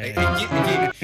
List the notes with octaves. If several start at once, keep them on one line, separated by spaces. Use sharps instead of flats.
F2 F4
C#3 E3
G4
F#4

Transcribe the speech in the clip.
Ε, εκεί, εκεί.